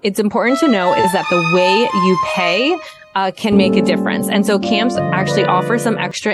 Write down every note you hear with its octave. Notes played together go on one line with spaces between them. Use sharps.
E5
A5
D#6
A5
C6
D#5
A#2 G3 A3 C4 C#4 A4
F4 D5
D3 F3 D#5
B4 D5